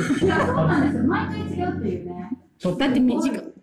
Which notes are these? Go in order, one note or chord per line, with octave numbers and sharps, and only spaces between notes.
F#1 F2 G#2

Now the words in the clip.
いや、そうなんですよ。毎回違うっていうね。ちょっとだって短い。